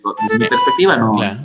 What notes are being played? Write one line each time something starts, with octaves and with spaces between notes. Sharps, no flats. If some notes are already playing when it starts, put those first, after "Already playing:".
A5
A4
A4
B5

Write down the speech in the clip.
desde mi perspectiva no, claro.